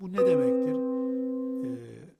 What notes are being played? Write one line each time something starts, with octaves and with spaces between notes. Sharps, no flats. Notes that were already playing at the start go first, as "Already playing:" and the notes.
C4 B4 D#6